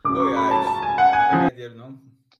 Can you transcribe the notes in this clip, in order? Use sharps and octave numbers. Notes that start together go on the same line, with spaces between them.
C#2 C#3 F#3 D6
C#6
B5
A5
A5
G#5
F#5
G#5
C#3 F3